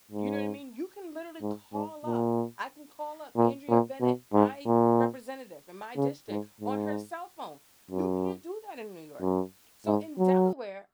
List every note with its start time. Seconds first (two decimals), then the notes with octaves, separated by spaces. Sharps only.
0.12 G#2
1.42 G#2
1.73 G#2
2.06 A#2
3.37 A#2
3.69 A#2
4.01 B2
4.33 G#2
4.67 A#2
5.97 C#3
6.29 G#2
6.61 G#2
7.91 F#2
9.22 F#2
9.87 G#2
10.19 F#3